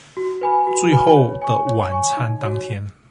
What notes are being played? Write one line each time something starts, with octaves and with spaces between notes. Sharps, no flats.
F#4
B4 G#5 B5
F#4
B4 G#5 B5
C#5
G#5 C#6
C#5
G#5 C#6
D#4
F#4 C#5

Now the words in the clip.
最后的晚餐当天